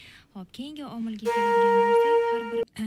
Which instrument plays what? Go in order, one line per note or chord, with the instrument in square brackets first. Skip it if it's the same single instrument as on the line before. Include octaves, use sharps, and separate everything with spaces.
[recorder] A#4